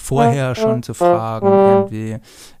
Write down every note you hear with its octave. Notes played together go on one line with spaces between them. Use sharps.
A#3
A3
F3
G3